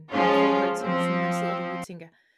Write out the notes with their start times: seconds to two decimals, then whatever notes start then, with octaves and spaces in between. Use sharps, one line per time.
0.11 F3 G#3 C#4 F4
0.81 F3 C4